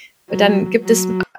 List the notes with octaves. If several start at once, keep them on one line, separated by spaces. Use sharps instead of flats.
F#3
F#3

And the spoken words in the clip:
dann gibt es